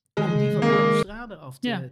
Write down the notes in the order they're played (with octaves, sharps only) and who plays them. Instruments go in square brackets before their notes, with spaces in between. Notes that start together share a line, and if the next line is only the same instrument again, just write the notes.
[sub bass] D#3 [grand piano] G#3
[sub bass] C#3
D#3
[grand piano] A#3
G#3